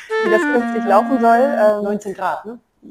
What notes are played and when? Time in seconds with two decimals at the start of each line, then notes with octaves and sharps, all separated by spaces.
0.10 A4
0.26 F4
0.43 D4
0.58 A#3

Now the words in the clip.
wie das künftig laufen soll. Ähm, 19 Grad, ne?